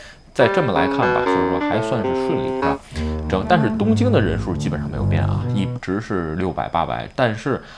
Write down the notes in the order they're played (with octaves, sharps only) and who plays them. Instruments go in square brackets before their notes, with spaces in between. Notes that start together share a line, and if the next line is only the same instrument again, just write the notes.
[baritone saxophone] G3
C#3
B2
F#2
D4
A2
C3
C#3
[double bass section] D#2
A3
G#2
A1
D2
G1
B2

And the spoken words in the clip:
再这么来看吧，就是说还算是顺利，是吧？整，但是东京的人数基本上没有变啊，一直是六百八百，但是